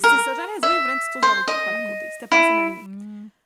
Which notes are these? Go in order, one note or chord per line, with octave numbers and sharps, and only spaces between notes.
A#4
E5
C5
D#5
E4